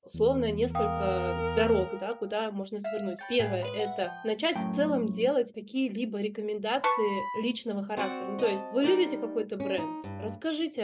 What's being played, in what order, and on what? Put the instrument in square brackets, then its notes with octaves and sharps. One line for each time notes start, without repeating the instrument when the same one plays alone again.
[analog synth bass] E2
[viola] A#4 [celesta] F5 G5 D#6
[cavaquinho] E5 F5
[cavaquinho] C#5 G5 B5 [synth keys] A6
[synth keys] A2 [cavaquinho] G4 G#4 B4
[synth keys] G#3 B4 [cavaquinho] B5
[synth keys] E5 F#5
[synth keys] F3 [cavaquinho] G5
[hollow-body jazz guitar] F#2 A2 G5
[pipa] B4 A5 C#6 [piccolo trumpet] B5
[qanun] C4 F#4 D5 F#5
D#5 A5
G3 D#4 A#4 D5
[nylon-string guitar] C#4
D#4
G2